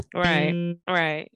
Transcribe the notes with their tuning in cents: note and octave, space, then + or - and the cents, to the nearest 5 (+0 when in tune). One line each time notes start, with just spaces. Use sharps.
F3 -25